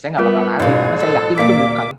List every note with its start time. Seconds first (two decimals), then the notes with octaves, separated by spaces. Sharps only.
0.18 G3 B3 F4 A#4 E5
0.60 A1 F#2 B2 D#4 G#4 F5
1.00 F3 A4
1.38 D2 A#2 A#3 D6 B6